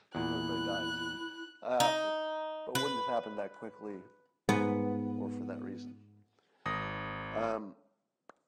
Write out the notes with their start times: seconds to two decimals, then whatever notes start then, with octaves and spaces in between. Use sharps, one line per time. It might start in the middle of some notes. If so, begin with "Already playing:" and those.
0.15 E2 A#2 E4 F#6
1.80 D#4
2.75 B4
4.49 G#2 B3
6.66 G#1 D#6 A#6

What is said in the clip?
everybody dies, uh, but wouldn't have happened that quickly, or for that reason. Um,